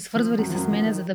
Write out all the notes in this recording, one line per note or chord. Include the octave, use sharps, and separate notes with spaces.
F3
F#2 F#3
F3
F#2 F#3
F3
D#3